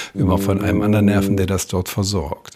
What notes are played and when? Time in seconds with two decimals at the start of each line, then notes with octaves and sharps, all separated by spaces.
0.15 G2
0.56 G#2
0.99 G2